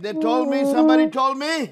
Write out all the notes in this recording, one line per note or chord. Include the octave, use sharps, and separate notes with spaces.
D#4
C#4
D#4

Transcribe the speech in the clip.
they told me, somebody told me,